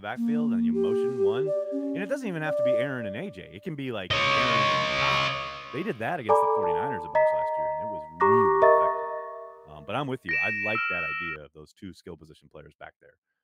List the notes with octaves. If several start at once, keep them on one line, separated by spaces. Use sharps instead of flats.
A#3
G4
D5
C#4
D5
C#5 D#5
A4 D5 G#5 A#5 B5 D6
A5
D#5 A#5 B6
G4 A#5 C#6 D6 F#6 A#6
A#4 D#5 E5 A#5 C#6 A6
A#6 D7 E7
E6 F6